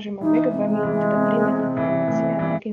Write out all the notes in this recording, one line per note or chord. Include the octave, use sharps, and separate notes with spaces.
E3 D#4
C3
G#3
E3
G#3
C3
C3
E3
E3 A3
E3 A#3